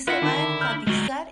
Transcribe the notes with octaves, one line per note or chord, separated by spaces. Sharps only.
E4 F4 B4 D#5 F#5
D3 D#3 D4 A5
B5 F6 G6
D2 F#3 G#3 F#4